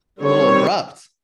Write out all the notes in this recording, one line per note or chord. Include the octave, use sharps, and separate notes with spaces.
D#3 G3 C4 C#5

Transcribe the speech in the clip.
a little abrupt